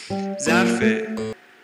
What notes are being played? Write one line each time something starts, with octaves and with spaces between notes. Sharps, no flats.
G3
A#2 F#3 A#3
A3
A2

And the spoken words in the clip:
ظرف